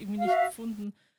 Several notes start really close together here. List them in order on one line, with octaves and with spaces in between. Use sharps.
F5 F#4 E5